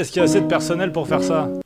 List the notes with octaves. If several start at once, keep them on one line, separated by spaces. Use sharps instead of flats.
D#3 B3 D#4
F#3 C#4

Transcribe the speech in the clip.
Est-ce qu'il y a assez de personnel pour faire ça?